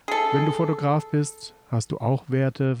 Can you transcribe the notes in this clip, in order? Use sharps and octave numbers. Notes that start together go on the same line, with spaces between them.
G#4 A4